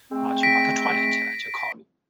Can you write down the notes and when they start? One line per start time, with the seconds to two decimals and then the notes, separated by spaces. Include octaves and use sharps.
0.12 G#3 A3 C4
0.43 A#6 B6 D7